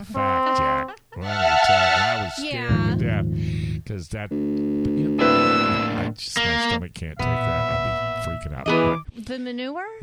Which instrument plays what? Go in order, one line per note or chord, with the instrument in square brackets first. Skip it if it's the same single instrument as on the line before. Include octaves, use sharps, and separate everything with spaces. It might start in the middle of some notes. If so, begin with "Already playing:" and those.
[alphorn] C4
[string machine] E5 F#5 A5 F6
[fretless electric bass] D#1 G#2 D#3 F3
[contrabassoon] D2
[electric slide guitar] A2 A#3 D4 [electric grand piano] C4 E4 B4 [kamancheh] E6
[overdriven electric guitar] A#3
[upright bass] A1 A#2 [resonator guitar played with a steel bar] B3 [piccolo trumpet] E5
[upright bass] D#3 [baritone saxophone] E3 [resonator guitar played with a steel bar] B3 G#4 D#5 [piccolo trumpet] D6